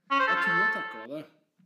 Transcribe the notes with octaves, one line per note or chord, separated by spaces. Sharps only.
C#4
C5
A4
F4
A4